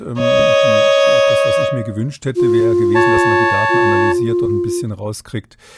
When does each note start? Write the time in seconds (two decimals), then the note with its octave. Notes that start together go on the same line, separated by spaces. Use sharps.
0.19 C#5 D#5
2.36 F4
2.95 C#5 A5
3.70 F4